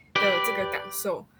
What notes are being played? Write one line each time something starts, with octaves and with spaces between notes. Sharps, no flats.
G4 B4 D5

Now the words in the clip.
的这个感受？